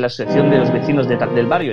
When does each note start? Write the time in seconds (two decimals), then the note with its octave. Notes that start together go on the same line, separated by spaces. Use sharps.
0.24 C3 E3 G3 B3 D#4 G#4
1.01 D3 F3 A#3 A#4